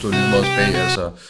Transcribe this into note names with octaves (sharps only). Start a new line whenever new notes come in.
C3 F#4
G4
C3
F#4